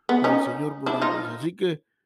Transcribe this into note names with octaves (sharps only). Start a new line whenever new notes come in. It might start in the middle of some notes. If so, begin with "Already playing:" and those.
B3
C#4 D#4
D4 E4
D#4 F4